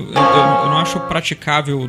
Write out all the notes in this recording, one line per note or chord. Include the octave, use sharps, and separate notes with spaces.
F3 C#4